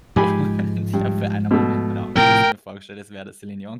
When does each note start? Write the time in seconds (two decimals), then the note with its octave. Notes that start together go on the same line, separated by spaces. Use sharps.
0.16 G#2 F3 G#3 G4 G#5 B5
0.94 G2
1.51 B2 A3
2.15 A2 C3 F3 A#4 G5